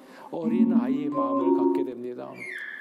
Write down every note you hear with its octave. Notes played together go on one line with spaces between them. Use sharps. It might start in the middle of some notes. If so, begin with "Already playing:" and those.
A3 A#3 C#4
C4
D4
C#4 C#5 C6
C#4 F4 F#4 A#5